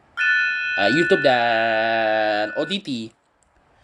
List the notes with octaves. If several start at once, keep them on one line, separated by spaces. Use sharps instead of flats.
F6 F#6 A6 D#7 E7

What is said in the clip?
uh, YouTube dan OTT.